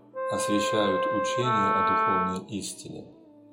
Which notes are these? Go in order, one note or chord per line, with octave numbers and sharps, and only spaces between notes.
C5
A3